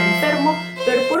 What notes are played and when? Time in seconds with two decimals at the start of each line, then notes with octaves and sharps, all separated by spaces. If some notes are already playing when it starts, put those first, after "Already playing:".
Already playing: F3 E5
0.78 C5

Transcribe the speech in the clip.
enfermo, pero por